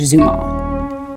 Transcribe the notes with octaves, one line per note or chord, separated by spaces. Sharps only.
D#1 C#4 E5 C#6